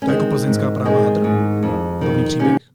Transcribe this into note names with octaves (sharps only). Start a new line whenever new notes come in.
C#4
D#3 G#3 C4
G#2
D#3 G#3 C4
G#2
F2
D#3
C3 A#3 C#4